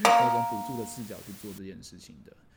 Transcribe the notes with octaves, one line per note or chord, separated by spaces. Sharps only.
A#3